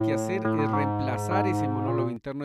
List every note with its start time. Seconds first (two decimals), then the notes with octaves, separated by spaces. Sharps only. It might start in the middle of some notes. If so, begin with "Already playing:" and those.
Already playing: A2
0.45 A2
0.59 A2
0.73 G#2
1.31 G#2
1.88 A#2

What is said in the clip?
que hacer es reemplazar ese monólogo interno,